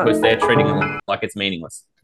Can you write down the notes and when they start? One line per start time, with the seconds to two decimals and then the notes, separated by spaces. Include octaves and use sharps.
0.02 F3 A3 D#4
0.23 B4 G5 G#6
0.42 G#4 G#5 B5 D6
0.55 G#2 D3 G3 G#5 D6
0.81 E6 F#6 C7 D7 D#7